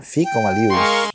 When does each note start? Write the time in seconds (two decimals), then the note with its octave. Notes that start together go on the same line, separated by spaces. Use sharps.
0.24 G5
0.70 G#3 A#4 F5 C6 C#6